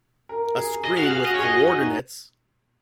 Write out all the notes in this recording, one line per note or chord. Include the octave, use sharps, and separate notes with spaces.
A#4
G#4
G#4 D#5
F#4 F5
F#5
G#4 F5
F#4 D#5
C#5
G#4 D#5
F#4
D#4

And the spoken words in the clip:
a screen with coordinates